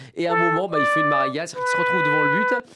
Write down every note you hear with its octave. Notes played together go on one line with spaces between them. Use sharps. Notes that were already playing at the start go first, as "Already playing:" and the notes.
A4
D5
B4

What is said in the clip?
et à un moment, bah, il fait une mariga, c'est-à-dire qu'il se retrouve devant le but,